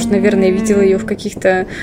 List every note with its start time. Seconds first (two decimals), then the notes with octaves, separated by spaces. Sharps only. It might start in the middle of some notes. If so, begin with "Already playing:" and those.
Already playing: A#3
0.38 A3